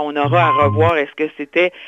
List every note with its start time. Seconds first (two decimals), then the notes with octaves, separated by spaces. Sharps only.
0.24 B2
0.43 C6
0.62 G#2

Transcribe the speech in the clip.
On aura à revoir est-ce que c'était